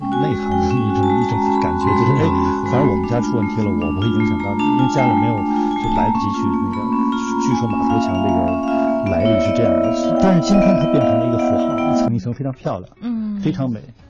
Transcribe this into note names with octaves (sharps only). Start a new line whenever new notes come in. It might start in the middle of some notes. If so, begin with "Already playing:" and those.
Already playing: G#3 C#4 G5
F#4 G#5
G#3
G#3 G5
C#4 G5
G#5
F#4
A5
G#3
A5
G#3 A#5
C#4
B5
F#4
C6
G#3
G#3 B5
C#4
F#4
G#3
A3
D4
F4
A3
A3
D4
F4
A3
A3 A#5
D4 A5
F4 G#5
A3 G5
A3
D4
F4
A3 G#5
A5
A#3 A#5
C#4
F4
A#3
A#3 B5
C#4
F4 A#5
A#3
A#3 G#5
C#4
F4 F5
E5
A#3
F5
A#3 F5
C#4
F5
F4 E5
A#3
B3 E5
C#5
E4
D5
B3 D#5
E4
B3 F5
E4
G5
B3 F#5
E4
D#5
B3 E5
E4
B3 F5
E4
B3 F#5
E4
F#5
B3 G5